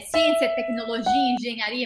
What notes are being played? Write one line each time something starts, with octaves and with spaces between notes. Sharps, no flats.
E5
F#5